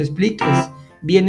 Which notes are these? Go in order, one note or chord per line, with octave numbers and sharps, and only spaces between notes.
F3 C4 E4 G4 A#4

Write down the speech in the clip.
expliques bien